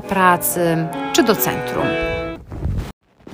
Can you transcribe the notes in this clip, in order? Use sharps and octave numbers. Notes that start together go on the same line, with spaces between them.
B2 G#3 D4
E2 C#3 F#3
D3 F#3 C#4
B2 G#3 B3 F#4
E3 A3 E4